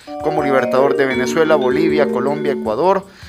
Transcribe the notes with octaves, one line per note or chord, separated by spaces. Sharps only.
D4 D5 F#5
F#4 D5 F#5
A#3 D5 F#5
A#3 C5 D#5
F#4 G4 A#4
D4
A#3 F#4 A4
D4
A3 F#4
F#4 G4
A3 F#4 A4
A3 G4 A#4
A3 G4
A3 F#4
A3